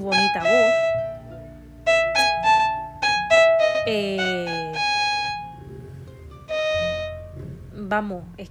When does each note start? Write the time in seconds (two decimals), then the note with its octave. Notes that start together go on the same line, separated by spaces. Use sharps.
0.12 G#5
0.42 E5
1.87 E5
2.15 G#5
2.44 A5
3.03 G#5
3.31 E5
3.60 D#5
4.18 F#5
4.47 G#5
4.75 G#5
6.50 D#5